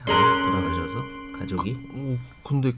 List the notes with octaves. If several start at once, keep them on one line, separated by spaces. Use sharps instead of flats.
C#4 G#4 A#4 C6 F#6 D7